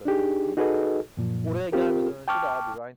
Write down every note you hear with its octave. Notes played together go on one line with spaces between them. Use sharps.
D4 D#4 G4 G#4
D#4 F#4 G#4 A4 B4 D#5
F#2 A#2 F3
C4 F4 G4 A#4
G5 A5 C#6 D6 F6